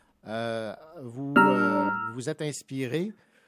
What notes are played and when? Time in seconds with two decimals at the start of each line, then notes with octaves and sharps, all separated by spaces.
1.36 G3 D4 A#5 E6 F6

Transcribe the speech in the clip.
euh, vous vous êtes inspiré